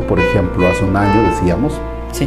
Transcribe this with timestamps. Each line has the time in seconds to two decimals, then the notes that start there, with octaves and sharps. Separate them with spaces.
0.17 B4
0.59 B4
1.01 A4